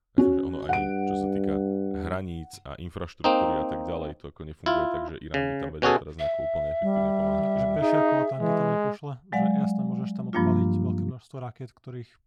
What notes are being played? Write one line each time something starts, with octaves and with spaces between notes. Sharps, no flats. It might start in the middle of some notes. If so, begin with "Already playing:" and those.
C#4 F#4
G2 F#5 D7
A#3 C4 D#4
E4 F4
C#3
B2 C#4 F#4 G#4 A4
E5
G3
D#4 G#4
E3 G#3
F#3 G#3 D5 F5 F#5
G2 F3 G3 A#3 D4 F4